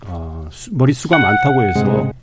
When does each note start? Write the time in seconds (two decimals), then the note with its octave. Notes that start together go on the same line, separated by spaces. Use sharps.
1.13 F#5
1.75 G#2 C3 G#3